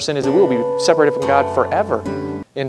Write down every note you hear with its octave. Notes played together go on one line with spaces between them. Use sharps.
C#3 D4 B4
F#2 A3
D3 G3 C#4 B4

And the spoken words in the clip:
sin is that we will be separated from God forever in